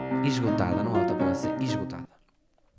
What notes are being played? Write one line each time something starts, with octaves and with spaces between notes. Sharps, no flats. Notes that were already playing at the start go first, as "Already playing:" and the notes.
Already playing: C2
C3
A2 D#4
D#4
F#3
F4
D#4
C2 C#4
D#4
C3
D#4